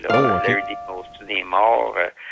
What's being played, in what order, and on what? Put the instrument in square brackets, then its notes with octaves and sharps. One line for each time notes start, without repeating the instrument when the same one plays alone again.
[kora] D5 F5